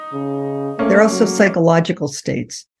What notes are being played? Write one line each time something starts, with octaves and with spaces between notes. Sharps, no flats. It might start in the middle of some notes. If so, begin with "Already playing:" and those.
Already playing: D#4
C#3
A3 A#3 C#4
F#3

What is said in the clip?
there are also psychological states.